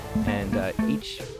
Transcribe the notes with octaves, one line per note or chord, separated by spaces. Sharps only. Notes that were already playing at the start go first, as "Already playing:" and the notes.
A3
A#3
A#3
A3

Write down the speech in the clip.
and uh, each